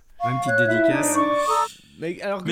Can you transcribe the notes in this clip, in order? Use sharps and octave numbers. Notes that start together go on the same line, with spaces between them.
F5 C#6
C#5 F#6
E4 F4 E5 F#6
D4 D#4
D5 C#6 D6
A4 A#5 D#6 E6